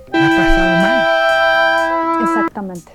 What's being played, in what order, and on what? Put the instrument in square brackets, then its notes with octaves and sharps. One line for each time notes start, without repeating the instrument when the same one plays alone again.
[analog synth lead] E4 [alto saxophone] G5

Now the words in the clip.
la ha pasado mal, Exactamente.